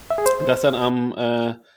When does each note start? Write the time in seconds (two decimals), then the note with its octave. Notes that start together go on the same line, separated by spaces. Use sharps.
0.10 E5
0.18 G#4
0.26 C5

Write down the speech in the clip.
das dann am äh,